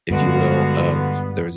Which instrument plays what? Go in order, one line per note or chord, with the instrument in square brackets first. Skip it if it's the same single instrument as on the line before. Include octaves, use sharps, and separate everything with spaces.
[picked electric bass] G2 [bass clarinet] D3 [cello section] G#3 F#4 F5 [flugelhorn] B3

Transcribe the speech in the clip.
if you will, of there was